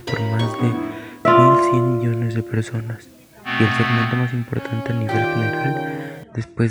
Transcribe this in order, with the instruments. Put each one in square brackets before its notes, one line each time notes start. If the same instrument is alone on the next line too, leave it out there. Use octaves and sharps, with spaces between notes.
[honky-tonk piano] B1 C#4 A#4 [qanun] A#5 B5
[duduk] D#4 [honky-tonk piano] G4 C#5 [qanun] C#6
[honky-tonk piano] F2 A2 D3 [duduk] B3
[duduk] E4
[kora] F4 D5 E5
[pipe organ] B2 A3 B3 C4
[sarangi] C#4
[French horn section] D#3 [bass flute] F4 [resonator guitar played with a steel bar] G4 D5 [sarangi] G5
[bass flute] C#3